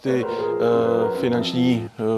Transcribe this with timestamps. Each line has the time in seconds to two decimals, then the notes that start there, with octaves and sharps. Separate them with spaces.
0.06 A3 B4 C#5
0.22 A#4 C5
0.28 A#2
0.38 G#4 A#4
0.49 F3
0.71 F#2 C5
0.84 B4
0.92 F#3
0.98 A#4 C5
1.14 F#2
1.35 F2
1.56 F3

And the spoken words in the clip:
ty finanční